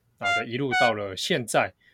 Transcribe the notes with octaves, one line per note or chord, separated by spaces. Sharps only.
F5
F#5